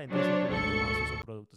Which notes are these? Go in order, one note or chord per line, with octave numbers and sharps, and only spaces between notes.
F#3 D4 C5 C#5
G#1 D2 A4 C#6 C#7